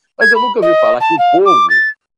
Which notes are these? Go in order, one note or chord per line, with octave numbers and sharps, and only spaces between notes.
G#6
B5
D#5
A5
F5
D6
A6